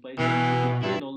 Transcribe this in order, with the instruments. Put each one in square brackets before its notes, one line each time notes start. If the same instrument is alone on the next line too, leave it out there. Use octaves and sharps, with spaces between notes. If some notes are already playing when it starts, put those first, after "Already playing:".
[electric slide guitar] B2 [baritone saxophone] E3
[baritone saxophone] G2 [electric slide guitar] E4